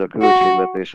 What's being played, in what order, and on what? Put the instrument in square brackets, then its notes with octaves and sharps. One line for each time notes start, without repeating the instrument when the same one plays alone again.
[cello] F#4